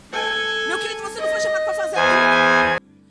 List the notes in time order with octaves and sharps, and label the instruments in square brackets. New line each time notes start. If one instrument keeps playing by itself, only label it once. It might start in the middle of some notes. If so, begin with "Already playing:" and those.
[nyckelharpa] A4 G#5
D#5
[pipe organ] E2 G#5 [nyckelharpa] C5